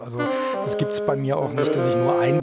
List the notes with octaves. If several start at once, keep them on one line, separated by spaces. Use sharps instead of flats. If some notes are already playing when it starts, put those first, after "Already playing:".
D4
C4
G3
G#3
D3
D3
D#3
F3